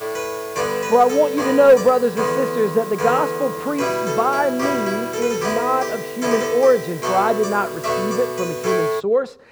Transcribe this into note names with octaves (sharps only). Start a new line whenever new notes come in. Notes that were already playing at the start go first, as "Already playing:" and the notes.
Already playing: A2 A3 D4
B4
G2 D3 B3 D4 D5
B4
A4
G2 D3 B3 D4
D5
E2 D3 B3
E2 D3 B3
B2 G3 E4 B4
A4
E4
B2 G3 E4 G4
E4
A4
B4
A4
D3 B3 E4 G4
G4
D3 B3 E4 A4
G4
A4
G4
B2 A3 D4 A4
D5
B2 A3 D4 E5
D5
B4
A2 A3 E4 A4